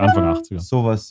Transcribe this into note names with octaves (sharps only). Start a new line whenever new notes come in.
D4
F#5
E4